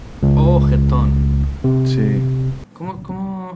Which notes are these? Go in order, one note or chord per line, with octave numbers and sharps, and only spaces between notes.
C#2
C3